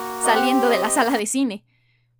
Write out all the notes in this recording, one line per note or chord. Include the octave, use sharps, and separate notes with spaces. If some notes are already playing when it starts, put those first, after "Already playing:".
Already playing: A#3 F#4
D#5
C4 G4 F#5
D#5
A#3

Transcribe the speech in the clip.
saliendo de la sala de cine.